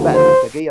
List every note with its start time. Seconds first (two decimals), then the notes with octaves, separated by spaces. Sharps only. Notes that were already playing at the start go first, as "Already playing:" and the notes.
Already playing: D#2 D3 F3
0.12 C5